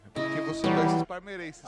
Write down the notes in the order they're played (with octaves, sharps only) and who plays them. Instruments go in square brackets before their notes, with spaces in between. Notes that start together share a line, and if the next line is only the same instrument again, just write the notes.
[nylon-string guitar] C#3 [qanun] E4 [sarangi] D#5
[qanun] E3 [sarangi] F#3 [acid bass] G3 [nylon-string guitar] B3 C#5